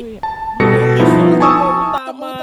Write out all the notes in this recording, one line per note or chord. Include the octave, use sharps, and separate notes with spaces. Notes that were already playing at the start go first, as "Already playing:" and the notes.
A5
B2 G3 A4 A#6 C#7
F3 B3 D#4 E4
G#5 A5 C#6 D#6 E6